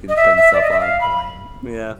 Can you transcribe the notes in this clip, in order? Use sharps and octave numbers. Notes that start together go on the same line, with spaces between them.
D#5
E5
E5
D5
D#5
E5
F5
B5